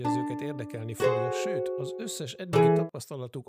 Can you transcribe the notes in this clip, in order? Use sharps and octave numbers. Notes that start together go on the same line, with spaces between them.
D4
F#4 G#4 C5
E3 G#4